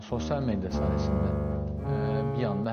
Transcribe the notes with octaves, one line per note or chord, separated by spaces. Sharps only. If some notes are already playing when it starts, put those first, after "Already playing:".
D#2
D2 G2
C#3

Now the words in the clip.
sosyal medya sayesinde e, bir anda